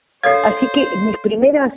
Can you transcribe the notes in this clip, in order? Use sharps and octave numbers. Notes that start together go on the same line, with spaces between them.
A4 C5 C#5 F5 G#6 C7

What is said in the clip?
Así que mis primeras,